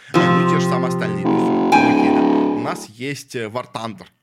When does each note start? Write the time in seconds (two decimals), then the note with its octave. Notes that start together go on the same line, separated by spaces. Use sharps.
0.14 C3 F3
1.24 F#1
1.72 D1 G5 G#5